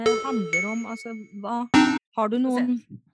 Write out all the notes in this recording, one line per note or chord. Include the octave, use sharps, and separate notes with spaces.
A4
C#7
C4 D4 D#4